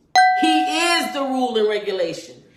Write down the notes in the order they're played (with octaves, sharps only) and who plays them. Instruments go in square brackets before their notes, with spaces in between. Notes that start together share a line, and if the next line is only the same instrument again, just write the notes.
[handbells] F#5 G6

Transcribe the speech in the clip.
He is the rule and regulation.